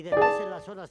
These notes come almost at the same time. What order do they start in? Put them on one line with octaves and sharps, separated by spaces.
D5 G#4 A5